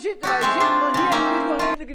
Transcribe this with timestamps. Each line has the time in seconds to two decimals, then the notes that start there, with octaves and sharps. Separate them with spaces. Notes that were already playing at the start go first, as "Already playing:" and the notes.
0.23 F#4 G4 A4
0.41 G#3 C4 E5
0.60 D4 F4
0.94 C#3 C4
1.12 A#3 C4 C#4 D#4 E5
1.59 A3 F4